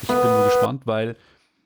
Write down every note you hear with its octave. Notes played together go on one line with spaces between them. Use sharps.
B3